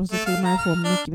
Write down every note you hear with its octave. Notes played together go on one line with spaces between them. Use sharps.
A3
F5
A#5
F6
D4